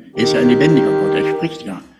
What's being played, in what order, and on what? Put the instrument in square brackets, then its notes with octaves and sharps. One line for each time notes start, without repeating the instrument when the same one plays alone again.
[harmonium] D#3 G4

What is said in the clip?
Er ist ja ein lebendiger Gott, er spricht ja